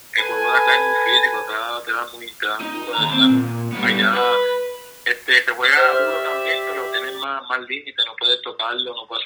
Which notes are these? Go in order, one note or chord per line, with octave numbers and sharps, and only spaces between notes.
A4 B4 G#5
D#4
D#2 A#5
C4
A#2
G3 B3
B4
G4 C5 D5 E5 F6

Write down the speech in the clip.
El juego de acá es muy físico, te da, te da muy, te dan duro, de verdad. Allá este, se juega duro también, pero tienes más, más límite, no puedes tocarlo, no puedes